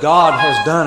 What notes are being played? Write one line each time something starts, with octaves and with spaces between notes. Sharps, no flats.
D#5
F5
G#5